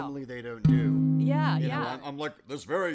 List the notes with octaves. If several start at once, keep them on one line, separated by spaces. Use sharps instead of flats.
D#3 C4